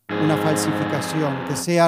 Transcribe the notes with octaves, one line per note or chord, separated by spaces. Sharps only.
F2 G#2 G#4